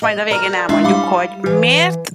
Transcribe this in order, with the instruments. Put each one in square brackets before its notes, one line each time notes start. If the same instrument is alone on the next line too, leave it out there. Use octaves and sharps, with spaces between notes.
[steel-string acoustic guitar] D#5
[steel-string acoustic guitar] F#4 A#4 [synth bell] D5 A#5 F6
[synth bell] G#3 D4 E4 [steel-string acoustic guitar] D5 E5 F5
[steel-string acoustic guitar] G3 [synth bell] F5 B5 D6
[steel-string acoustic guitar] E3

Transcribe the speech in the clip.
majd a végén elmondjuk, hogy miért,